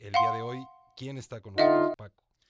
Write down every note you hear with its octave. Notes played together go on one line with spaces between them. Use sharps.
F5 F#5 C6
D3 D#4 F4 D#5 E5 F#5